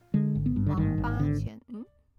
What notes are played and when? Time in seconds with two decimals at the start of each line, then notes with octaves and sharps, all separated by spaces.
0.14 D3 G#3
0.35 G#1
0.46 B3
0.56 G2
0.66 D3
0.77 G#1 D#3
0.98 G#1
1.20 D3